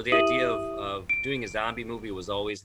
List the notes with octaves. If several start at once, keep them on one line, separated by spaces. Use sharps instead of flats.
E4 G4 E5 D#6 D#7 F#7
D7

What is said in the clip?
the idea of, of doing a zombie movie was always